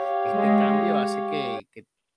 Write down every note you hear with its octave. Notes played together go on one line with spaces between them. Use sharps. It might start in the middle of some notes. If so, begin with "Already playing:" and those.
Already playing: G4 C#5 F5
G#3